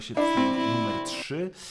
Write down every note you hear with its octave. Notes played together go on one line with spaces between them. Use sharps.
D4 E4
C4
E4